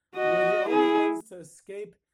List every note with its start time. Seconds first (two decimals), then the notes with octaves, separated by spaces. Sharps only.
0.15 F#4 D#5
0.70 E4 G#4